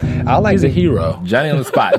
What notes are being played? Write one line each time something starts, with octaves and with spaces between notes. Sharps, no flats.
G1 D#2 B2 D#3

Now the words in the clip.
I like he's a the, hero. Johnny on the spot.